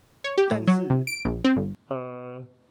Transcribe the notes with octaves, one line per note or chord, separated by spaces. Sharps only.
C#5
G4
A2
F#3
C3
D7
A#1
C4
G1